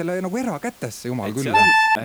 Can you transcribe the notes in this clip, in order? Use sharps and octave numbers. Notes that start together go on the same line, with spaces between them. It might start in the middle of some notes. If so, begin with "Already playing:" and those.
A5